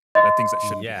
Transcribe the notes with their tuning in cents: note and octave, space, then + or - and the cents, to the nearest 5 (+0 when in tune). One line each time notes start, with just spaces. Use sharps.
D#5 +10 C6 -30